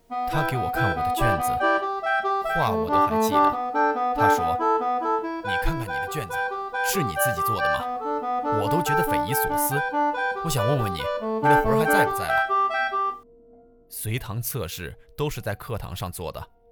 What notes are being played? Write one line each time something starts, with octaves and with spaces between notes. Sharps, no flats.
B3
E4 B4 E5 G5
B3
E4 B4 E5 G5
B3
E4 G4 D5 G5
B3
E4 G4 D5 G5
G4
E5 G5
G4
E5 G5
A3
D4 G4
A3
D4 G4
B3
D4 A4 G5
B3
D4 A4 G5
B3
E4 A4
B3
E4 A4
E4
B4 G5
E4
B4 G5
G4
B4 G5
G4
B4 G5
G4
D5 G5
G4
D5 G5
B3
D4 A4
B3
D4 A4
D4
A4 G5
D4
A4 G5
D4
B4 G5
D4
B4 G5
G4
B4 D5
G4
B4 D5
A3
D4 A4 G5
A3
D4 A4 G5
G4
E5 G5
G4
E5 G5
G4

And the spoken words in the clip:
他给我看我的卷子，话我都还记得。他说：“你看看你的卷子，是你自己做的吗？”我都觉得匪夷所思。我想问问你，你的魂儿还在不在了？随堂测试都是在课堂上做的，